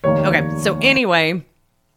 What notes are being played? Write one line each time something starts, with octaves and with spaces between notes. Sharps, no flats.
F1 D#2 D#3 A#3 C#5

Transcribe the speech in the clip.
Okay, so anyway,